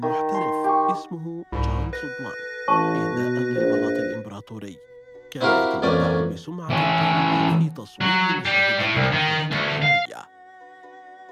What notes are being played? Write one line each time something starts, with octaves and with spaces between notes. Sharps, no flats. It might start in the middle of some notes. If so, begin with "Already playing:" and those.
D#3
C6
G4 C#6
C2 G#2 F4
B4 A#6
A1 C#5 A5 C#6
B2
A#1 C5
C4 E4 F#4 G4 A#4 F5
A1 F2 A#2 C#4 D5 G#5
E3 C#4
F#3
G3
A2
C2
D#3
D2
F5